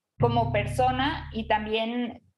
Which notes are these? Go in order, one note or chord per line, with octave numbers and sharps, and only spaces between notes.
D1 A2 C#3 B3